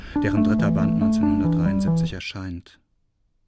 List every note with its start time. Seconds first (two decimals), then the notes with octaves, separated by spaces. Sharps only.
0.16 D4
0.37 A3
0.59 E3
0.80 A3
1.01 A3
1.23 D4
1.44 E3
1.66 G3
1.87 E3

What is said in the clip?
deren dritter Band 1973 erscheint.